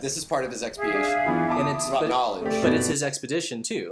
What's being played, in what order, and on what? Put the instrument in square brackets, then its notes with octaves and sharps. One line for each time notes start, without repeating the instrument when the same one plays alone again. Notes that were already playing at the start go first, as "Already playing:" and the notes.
[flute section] G#4 E5 F5
[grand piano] D4
E3 B3 F4
[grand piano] E5 A5 D6 [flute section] D#6
[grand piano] A3 C4 G4 [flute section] D5
[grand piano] B2 B3